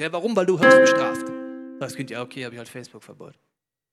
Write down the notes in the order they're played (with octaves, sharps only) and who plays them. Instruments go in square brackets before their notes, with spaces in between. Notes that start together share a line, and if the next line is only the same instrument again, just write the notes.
[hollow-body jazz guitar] C4 [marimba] E4 G#6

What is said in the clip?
Ja, warum? Weil du hörst bestraft. Das Kind, ja, okay, habe ich halt Facebook-Verbot.